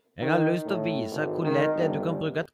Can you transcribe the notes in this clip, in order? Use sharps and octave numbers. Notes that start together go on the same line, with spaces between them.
D#3
A2
G#1
D#3
G1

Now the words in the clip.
Jeg har lyst til å vise hvor lett det er. Du kan bruke et